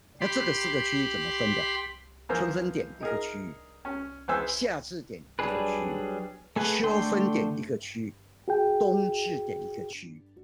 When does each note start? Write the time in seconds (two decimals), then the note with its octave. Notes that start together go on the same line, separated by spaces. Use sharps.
0.20 G4 B5 C6
2.29 F2 E3 A#4 C5 G#5 E6
3.01 D#4 G#4 A#4
3.85 C#4
4.28 E2 B4 C5 G#5 E6
5.39 F#3 G3 D4 G#4 B4
6.56 A3 G#4 B4 F#5
6.83 D3 A3 G5 C6
8.48 F#4 G#4 G5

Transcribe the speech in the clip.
那这个四个区域怎么分的？春分点一个区域。夏至点一个区域，秋分点一个区域，冬至点一个区域，